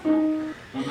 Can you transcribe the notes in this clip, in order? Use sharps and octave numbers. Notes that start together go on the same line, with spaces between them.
D#4